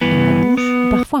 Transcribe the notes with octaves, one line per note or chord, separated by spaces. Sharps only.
G2 E3 B3
B3